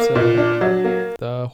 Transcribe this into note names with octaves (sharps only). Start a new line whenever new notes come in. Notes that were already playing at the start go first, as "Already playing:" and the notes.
Already playing: A#3
A#2
D4
F#3
A#3